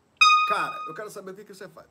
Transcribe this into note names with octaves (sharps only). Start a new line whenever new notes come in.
D#6